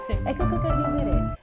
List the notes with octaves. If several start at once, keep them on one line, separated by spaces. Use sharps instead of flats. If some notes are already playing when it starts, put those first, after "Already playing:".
Already playing: C5 C6
G2
A2 D5 D6
C3
D3 E5 E6
E5 E6
D3
A2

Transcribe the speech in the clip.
sim. Aquilo que eu quero dizer é,